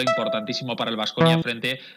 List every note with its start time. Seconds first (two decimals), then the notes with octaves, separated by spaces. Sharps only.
0.07 E5
1.21 E3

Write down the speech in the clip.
importantísimo para el Vasconia frente